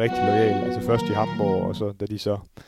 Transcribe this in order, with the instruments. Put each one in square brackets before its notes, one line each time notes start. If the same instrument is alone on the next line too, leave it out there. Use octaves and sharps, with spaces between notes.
[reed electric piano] F#3 B3 F4 B4 [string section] F#4
[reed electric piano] F#3 B3 F4 B4
[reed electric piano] D#3 F#3 A#3 [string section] A#4
[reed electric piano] D#3 F#3 A#3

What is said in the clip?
rigtig lojal. Altså først i Hamburg, og så da de så